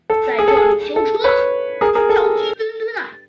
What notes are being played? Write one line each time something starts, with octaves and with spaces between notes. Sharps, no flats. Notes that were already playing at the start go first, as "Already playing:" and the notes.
A4
G#4
A4
G#4
A4
B4 C#5
G#4 A#4
G#4 A#4
A4